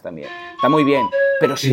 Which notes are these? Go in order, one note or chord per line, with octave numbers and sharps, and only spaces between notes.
F4
C#6
B5
C#5
E6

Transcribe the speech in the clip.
también. Está muy bien. Pero si